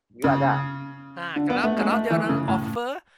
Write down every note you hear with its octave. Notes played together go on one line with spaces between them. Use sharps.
C#3
D3
B3
A3
G#3
A3
E3
C#3
A2